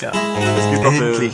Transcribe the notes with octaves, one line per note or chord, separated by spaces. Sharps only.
G#3 E4
G#2
F#4
E4
G#3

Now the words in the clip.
Ja. Es gibt auf der,